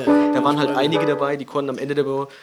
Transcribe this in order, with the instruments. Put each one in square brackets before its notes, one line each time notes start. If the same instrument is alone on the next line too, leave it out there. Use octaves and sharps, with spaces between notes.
[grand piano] D4 [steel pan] G#4 B4 D5
[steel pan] G#4 B4 D5